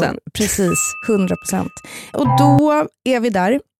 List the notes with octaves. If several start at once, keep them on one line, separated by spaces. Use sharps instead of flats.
D#6 E7
C3 G5 B5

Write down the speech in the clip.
tror. Precis, 100 procent. Och då är vi där